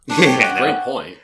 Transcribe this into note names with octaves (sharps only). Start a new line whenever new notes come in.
D4
C#5
G4
D5
F#4